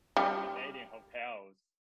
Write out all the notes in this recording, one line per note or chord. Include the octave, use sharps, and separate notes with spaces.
G3 G4